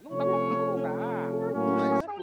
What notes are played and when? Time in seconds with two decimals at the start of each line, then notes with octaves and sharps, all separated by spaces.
0.11 C3 F3 A3 C#4 C#5
1.53 A2 F#3 A#3 C#4